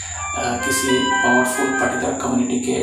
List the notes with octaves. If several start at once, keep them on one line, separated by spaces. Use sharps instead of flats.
D6
C5
B5
G5
G#4
G5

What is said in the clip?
आ, किसी पावरफुल पाटीदार कम्युनिटी के